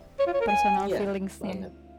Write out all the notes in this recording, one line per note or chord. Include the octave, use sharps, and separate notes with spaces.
C#5
F4
C#5
A#4
G#5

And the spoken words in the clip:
Personal Iya, feelingsnya.